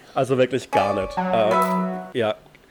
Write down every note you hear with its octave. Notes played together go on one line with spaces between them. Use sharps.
C#4 D5
F#3
B3 B4 E5